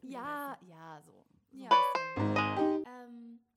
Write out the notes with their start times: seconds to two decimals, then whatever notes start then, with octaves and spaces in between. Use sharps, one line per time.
1.71 B4 C#5 D5
1.95 C5
2.16 G#1 G#2
2.36 G#3 D#5
2.56 D#4 G4